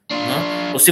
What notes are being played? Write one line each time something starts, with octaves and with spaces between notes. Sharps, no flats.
D4 F4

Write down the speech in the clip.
né? Ou se